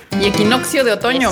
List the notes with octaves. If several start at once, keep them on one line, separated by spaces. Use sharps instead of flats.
G3
B3
E3
F4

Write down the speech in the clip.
y equinoccio de otoño.